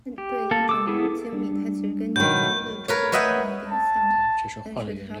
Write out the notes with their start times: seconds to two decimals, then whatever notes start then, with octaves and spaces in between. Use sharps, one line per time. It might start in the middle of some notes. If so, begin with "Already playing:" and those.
0.18 G4
0.51 A#3 A4
0.69 D6 E6
0.87 B3 E4 G#4 A4
1.33 G3 D4
2.16 B2 D#3 F#3 G6
2.88 A#4 B4 C#5
3.12 B4 C#5 D#5 E5 F#5 G5
3.68 A5